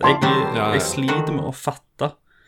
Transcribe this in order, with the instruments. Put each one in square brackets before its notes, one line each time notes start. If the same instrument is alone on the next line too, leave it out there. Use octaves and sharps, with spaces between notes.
[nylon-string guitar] F3 E4 D5 [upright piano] A5 C6
[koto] D#3 F#3 G3 [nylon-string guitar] C4 G4 B4
[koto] D3 D#3 F#4